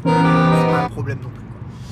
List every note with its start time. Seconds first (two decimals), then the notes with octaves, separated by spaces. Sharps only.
0.05 E3 B3 C#4 A#4 C5
0.24 G4
0.51 D#4
0.67 B3